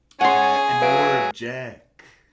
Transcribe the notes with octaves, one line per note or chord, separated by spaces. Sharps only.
C#4 G#4 C#5 F#5 C6
F#3 B4 E5 F5 D7